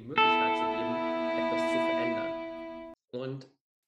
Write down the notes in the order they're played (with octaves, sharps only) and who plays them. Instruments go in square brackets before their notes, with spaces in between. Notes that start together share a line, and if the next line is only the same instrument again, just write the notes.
[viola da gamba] B3 E4 [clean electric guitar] A4